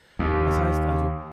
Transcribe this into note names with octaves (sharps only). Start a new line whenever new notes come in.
D#2